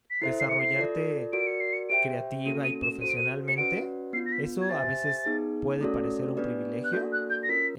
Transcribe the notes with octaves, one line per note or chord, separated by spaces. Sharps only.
B6
E4 A4 C5 E5 C7
C7
C#7
C7
F4 A4 D5
F#4 A#4 D5 D7
C#7
C7
C#7
G4 C5 E5 G5 D7
A#3 C#4 F#4 A4 D#7
D#7
E7
F#4 A4 C5 D#7
D7
D#7
C#7
C#4 F#4 B4 D5 F#5 D7
B3 D4 F4 C7
A#6
B6
G#6
G4 C5 E5 G#5 A6
B3 D#4 G#4
A3 C#4 F#4 A4 D5
B3 D4 G4 B4 D5
F#6
A#3 D4 F#4 A4 D5 G6
F#6
G6
A#6
C#4 F4 A#4 B6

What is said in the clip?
desarrollarte creativa y profesionalmente, eso a veces puede parecer un privilegio,